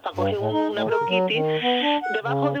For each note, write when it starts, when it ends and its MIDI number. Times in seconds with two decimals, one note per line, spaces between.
0.15 0.30 43
0.37 0.49 45
0.52 0.68 63
0.73 0.87 45
0.89 1.09 70
1.09 1.26 54
1.32 1.56 51
1.62 1.81 59
1.82 1.97 62
2.02 2.18 78
2.24 2.53 49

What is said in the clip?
para coger una bronquitis, debajo de